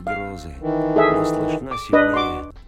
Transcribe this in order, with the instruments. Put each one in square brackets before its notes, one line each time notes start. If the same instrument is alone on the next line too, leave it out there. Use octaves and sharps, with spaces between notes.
[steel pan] F5
[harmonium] D#3 E3
[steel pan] G#4 A4 E5
D6
D4 B4 D#5
[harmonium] F#4 [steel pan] C6 D6